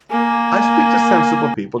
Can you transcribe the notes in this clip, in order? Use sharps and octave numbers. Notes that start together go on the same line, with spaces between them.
A#3 G#5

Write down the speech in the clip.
I speak to sensible people.